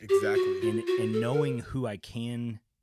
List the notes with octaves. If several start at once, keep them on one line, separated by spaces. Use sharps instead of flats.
G4
F#4
F4
F#4
A4
A#4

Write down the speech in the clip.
Exactly. And and knowing who I can